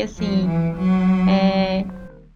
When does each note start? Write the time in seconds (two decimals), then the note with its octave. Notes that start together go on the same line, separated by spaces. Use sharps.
0.17 F3
0.47 E3
0.75 F#3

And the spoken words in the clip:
assim, é,